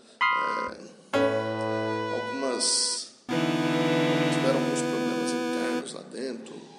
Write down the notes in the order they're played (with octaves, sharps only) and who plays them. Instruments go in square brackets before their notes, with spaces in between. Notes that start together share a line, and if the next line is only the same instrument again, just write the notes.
[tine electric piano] B5 C6 D#6 F6 C7
[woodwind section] A2 [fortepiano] C#4 [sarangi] B4
[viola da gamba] D3 E3 D#4 [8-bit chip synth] B3 E4 B4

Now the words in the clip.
é, algumas tiveram alguns problemas internos lá dentro,